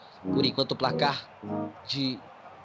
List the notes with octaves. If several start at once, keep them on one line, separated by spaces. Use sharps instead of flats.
F#2 D#3 G#3 C#4
D#2 D#3 F#3 B3
G#2 D#3 A#3 D#4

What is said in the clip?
Por enquanto o placar de